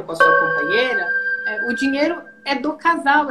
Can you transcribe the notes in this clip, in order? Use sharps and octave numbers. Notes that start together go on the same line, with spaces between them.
B4 C#5 C#6 G6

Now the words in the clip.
ou com a sua companheira, é, o dinheiro é do casal,